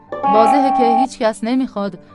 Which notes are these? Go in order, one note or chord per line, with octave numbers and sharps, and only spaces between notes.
D5
C#4
E5
G5